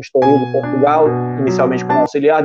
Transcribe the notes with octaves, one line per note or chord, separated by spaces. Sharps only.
B2 G#5
D4
B2
F#3
D4 A5